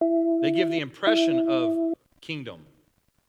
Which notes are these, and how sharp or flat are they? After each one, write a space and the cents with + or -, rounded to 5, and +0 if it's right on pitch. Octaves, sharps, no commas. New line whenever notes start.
E4 +15
E4 +5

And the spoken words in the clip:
they give the impression of kingdom.